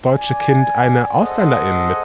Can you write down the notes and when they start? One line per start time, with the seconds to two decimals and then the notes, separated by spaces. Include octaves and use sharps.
0.12 D5 G#5
1.20 G#4 A4 C5 D#5 F#5